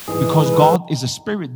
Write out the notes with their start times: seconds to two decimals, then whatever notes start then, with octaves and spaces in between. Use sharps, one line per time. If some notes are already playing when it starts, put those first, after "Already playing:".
0.08 G#2 E3 G#3 G#4
0.46 B4
0.54 A4